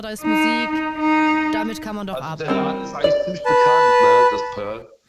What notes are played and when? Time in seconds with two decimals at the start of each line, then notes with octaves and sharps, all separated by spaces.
0.22 D#4
0.98 D#4
2.48 G3 C4 A#4
3.04 D5
3.45 B4 A5